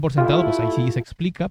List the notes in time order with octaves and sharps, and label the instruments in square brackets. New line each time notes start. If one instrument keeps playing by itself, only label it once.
[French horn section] A3 E4 [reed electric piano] F4 G4